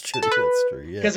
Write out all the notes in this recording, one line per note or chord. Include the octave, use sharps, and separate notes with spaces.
A5
A4
B4